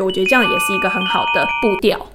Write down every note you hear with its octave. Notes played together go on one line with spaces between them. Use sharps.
F#7
D#7
A5 D6 F#6 F#7
D#7
D#7
D#7
G7
A#5 F#6 F#7
D#7
D7